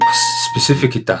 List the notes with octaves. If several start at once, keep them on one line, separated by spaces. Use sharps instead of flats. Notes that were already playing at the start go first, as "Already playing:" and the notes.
A#5